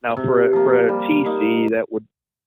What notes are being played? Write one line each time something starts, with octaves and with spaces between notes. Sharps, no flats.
C3
F3 A#3
G3
A#3 D#4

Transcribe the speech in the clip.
Now for a for a TC, that would